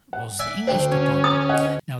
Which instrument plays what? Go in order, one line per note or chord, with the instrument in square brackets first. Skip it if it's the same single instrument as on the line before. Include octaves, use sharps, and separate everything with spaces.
[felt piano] F#5
[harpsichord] D5 E5 G#5
[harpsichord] D2 D4 [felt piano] C5 G5
[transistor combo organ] C#4
[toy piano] D#6
[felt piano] D#5 F#5